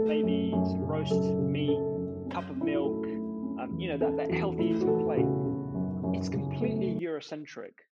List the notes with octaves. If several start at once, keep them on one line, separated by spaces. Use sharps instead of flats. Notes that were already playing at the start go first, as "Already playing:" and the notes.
Already playing: A3 A4
F#2
F#2
C#3
F#2 A4
C#3
C#3 A4
F#2
C#4
C#4
E4
F#4
A3 A4
A3
C#4
E2
C#4 A4
E2 F#4
A3 E4
F#4
E3 A4
C#3 F#4
C#3
F#2
F#2
C#3
A3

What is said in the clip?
maybe some roast meat, cup of milk, um, you know, that, that healthy eating plate. It's completely Eurocentric.